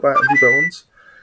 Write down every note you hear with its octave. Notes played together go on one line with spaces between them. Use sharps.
D6
G6
G#5
B6